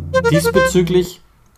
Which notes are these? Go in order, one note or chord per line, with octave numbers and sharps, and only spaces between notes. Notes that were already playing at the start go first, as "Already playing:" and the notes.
Already playing: F2 D3
F3 C5
A#4
F3 D5
A#4
C2 C5
E3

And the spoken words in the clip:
diesbezüglich